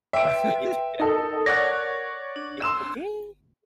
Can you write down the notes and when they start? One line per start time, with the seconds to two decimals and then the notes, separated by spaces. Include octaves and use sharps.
0.13 B4 E5 G5 C6 D7
0.99 D#4 A4 A#4
1.46 C#5 D5 F#5 F#6 A#6
2.36 D4
2.62 C6 E6 E7